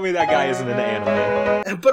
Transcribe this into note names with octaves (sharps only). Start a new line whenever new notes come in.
G#5
F#3 D#5 F#5
G#3
G#3 C#5 E5
B4 D#5
B4
C#5
B4 D#5